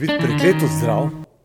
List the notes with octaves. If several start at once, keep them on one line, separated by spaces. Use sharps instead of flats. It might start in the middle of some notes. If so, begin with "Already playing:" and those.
D4
E3
D3
C#4
D#3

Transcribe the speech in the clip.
biti prekleto zdrav